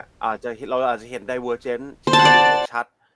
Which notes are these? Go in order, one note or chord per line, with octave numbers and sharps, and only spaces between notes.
C5
A5
F#5
D5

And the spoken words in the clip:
อาจจะเราอาจจะเห็น divergence ที่ค่อนข้างชัด